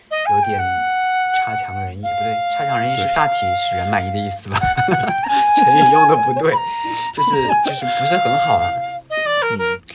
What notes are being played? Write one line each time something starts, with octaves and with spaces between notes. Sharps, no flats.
D#5
G#5
G5
F#5
F5
F#5
F#5
F#5
G5
A#5
G#5
B5
A#5
B5
A#5
G#5
G5
F5
D#5
D5
A#4
A#4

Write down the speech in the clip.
有点差强人意。不对，差强人意是大体使人满意的意思吧？成语用的不对，就是就是不是很好了。嗯，